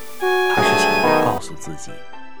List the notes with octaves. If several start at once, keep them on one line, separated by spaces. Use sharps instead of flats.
F#4 G#5
G2 F#3 A3 G#4 D#7
D#3 B3 D#4